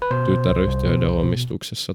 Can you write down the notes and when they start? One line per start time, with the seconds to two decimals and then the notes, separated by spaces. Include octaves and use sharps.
0.02 B4
0.11 B2 C5
0.30 B2
0.49 C2
0.67 C2
0.86 B2
1.05 C2
1.24 B2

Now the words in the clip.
tytäryhtiöiden omistuksessa.